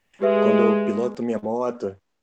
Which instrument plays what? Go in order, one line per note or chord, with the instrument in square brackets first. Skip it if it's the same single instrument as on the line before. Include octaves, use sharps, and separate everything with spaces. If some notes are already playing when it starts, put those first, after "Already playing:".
[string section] G#3 [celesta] G4 B4 E5